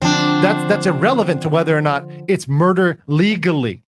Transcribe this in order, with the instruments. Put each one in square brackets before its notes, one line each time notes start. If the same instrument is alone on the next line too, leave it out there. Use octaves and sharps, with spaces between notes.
[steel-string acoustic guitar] D3 F3 [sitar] C4 D4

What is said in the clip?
that's that's irrelevant to whether or not it's murder legally.